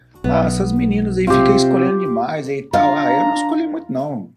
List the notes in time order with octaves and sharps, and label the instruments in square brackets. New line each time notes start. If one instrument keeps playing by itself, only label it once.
[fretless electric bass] B1 [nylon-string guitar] B3
[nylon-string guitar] C3 C4 [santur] F4 G4
[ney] D4 [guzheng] F4 [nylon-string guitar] F5 [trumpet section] A#5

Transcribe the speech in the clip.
ah, essas meninas aí ficam escolhendo demais aí e tal. Ah, eu não escolhi muito, não.